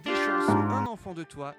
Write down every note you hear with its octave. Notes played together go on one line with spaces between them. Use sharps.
D4 F4 G4
G#2